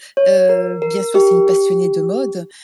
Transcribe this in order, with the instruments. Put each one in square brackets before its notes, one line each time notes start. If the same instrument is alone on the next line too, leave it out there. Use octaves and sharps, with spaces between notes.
[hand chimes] C#5
A#4
A#4
G4
G4